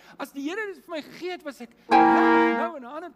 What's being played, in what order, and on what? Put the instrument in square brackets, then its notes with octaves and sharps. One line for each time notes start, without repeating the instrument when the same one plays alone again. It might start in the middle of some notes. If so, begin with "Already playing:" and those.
[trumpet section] A#3 [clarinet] E4 [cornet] A#4 [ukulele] C5 G5 G#5